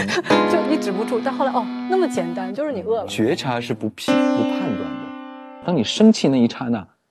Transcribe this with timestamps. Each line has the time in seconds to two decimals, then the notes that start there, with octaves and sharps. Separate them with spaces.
0.30 G#3 B3 D4 D#4 F4 B4 A5
4.08 C4 D4